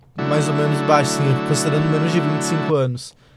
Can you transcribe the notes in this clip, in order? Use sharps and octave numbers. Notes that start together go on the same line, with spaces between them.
D3 F#3 A3 E4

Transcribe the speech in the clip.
mais ou menos baixa, assim, considerando menos de 25 anos.